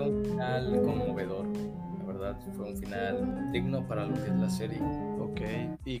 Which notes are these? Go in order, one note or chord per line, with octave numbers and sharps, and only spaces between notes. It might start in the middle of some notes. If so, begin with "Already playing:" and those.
Already playing: G#3
C3
F3
D3 A#3
G#3
B3
D3
C4
B3
F3
D3 C4
G#3
D3
F3
G3
B2
B2
G3
G3
B2
A#3
B2
B3
G3 C4
C3 C#4
F#3
C3
D#3
C3 C4
F#3
C3
D#3
C#4
D3 D4
G#3
D3
F3
D3 D#4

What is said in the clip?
un final conmovedor. La verdad, fue un final digno para lo que es la serie. Ok, y